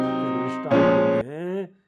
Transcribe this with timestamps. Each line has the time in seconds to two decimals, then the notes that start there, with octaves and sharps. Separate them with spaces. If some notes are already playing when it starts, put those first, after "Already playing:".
Already playing: C3 F#3 C4 D#4
0.70 A#2 F3 G#3 C#4